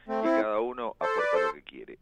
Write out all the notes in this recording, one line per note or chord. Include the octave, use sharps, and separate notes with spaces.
A3 C4
C4 E4
A4 C5
B4 D5
A4 C5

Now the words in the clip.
y cada uno aporta lo que quiere.